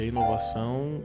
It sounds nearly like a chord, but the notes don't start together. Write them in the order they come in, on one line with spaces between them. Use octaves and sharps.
G5 F5 D5